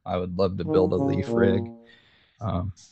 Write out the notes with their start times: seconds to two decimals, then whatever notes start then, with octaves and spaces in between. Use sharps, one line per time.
0.66 D#3
0.97 C#3
1.27 A#2